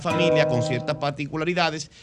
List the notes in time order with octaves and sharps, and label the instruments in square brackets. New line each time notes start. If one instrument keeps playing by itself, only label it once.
[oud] D#3 C4 B4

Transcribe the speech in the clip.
familia con ciertas particularidades